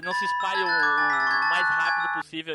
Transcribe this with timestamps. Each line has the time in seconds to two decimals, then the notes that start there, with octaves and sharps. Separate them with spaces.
0.03 G#6
0.11 B5 A6
0.25 B5
0.40 E6
0.54 A5 G#6
0.66 F#6 A6
0.80 D6 G#6
0.98 G#5 A6
1.10 B6
1.13 E6
1.20 A6
1.27 C#6 G#6
1.42 A5 A6
1.57 F#6
1.72 C#6
1.85 G#5 G#6
2.00 E6